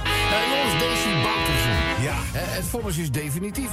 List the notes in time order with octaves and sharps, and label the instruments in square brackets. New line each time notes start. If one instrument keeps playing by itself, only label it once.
[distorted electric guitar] E3 G#4